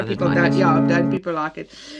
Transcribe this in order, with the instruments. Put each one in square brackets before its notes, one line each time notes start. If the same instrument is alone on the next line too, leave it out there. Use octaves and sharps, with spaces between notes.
[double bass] C#3 A3